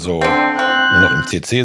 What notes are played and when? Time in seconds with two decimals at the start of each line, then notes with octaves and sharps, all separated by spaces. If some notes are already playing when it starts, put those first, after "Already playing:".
0.21 D3 C4
0.59 C4 F#6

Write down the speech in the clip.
so nur noch im CC